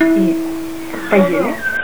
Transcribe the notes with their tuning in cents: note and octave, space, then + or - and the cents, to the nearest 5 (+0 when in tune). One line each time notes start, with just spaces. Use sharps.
E4 -15